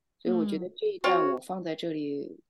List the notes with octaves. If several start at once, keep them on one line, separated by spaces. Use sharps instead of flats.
C4 F4 F#4 C#5